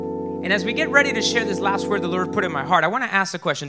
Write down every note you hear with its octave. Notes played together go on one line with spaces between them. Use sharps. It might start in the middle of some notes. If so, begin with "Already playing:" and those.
Already playing: F#2 E3 B3 A4
A4
A4
A4
A4